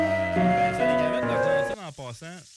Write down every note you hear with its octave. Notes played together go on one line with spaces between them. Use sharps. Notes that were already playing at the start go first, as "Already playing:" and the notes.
Already playing: D#4 E5
E5
F#3 F5
B3 E5
D#5
A#2 D5
C5
C#5